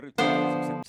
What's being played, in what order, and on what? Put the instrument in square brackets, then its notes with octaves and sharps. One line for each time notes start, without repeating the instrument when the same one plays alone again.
[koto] D3 F3 B3 C5